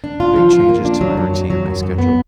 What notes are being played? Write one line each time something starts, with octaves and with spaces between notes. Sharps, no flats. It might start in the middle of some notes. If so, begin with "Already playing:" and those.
D4
F4
F3
F4
A#3
D4
F#3
F#2
F#3
F#3
F#2
F#2
B3